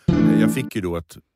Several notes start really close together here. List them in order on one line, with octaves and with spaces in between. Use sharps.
E3 D4 A3